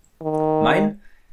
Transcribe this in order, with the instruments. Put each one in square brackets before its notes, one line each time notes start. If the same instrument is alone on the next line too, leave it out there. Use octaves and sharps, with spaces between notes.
[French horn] D#3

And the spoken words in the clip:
Mein